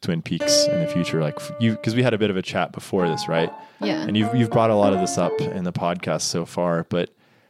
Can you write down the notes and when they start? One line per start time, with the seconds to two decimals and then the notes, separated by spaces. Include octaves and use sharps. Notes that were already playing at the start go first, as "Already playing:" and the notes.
0.40 D4 D5
2.99 G#3
3.37 A5
3.82 D#4
4.21 A#3
4.52 F#4
4.83 C#4
4.94 F4
5.23 A4